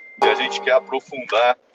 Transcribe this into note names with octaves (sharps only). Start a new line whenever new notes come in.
G3 A#4 G#5